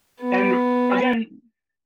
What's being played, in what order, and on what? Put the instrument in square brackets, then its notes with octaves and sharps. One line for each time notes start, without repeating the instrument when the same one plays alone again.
[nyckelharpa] B3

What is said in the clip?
And again,